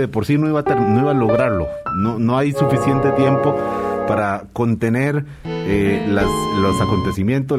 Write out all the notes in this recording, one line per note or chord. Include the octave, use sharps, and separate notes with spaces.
G4
D5
E6
G2 A#2 G#4 C#5
E3 B3 A4
A3 A#3
D#3 D#4 F#4 G#4 C6
F#1 B1 G2 F#3 C#4